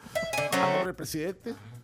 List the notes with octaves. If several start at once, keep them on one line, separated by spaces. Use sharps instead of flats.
E5
D3 G#5
F#3 A3 C4 C#4